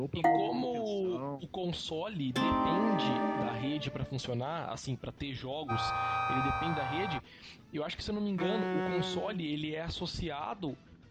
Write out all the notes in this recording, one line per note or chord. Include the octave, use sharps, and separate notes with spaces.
E4 F5 F#5
A3 C4 D4 D#4 G4 D5 A5
F2 A#2 G5 D#6
F#3